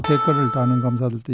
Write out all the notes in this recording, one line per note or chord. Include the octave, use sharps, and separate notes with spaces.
A4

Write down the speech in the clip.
아. 댓글을 다는 검사들도